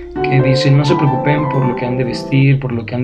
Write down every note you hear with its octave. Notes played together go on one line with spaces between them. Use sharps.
D3 F#4
D3 C5
D3
A5
E3 B5
G5
A5
C4
A5
E3 C6
B5
G3 A5
C4
E3